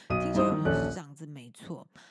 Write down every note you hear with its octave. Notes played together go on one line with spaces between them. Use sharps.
B1 D#6 D#7
G2 D#4 E4 C5 D#6
D#3
A#1 D#2 C#4 A4 F#6